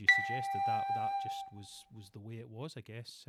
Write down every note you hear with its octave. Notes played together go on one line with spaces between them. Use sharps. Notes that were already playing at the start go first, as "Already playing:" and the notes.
G5 B6